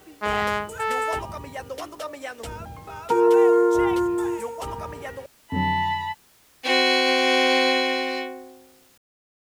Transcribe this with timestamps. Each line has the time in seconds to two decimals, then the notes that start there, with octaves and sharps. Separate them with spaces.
0.22 G#3
0.79 A4
3.10 F4 A#4
5.52 F2 D3 F#3 A5 B5
6.64 C4 F#4